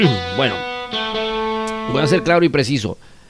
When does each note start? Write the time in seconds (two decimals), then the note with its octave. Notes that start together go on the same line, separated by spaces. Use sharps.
0.04 B3
0.93 A3
1.14 A3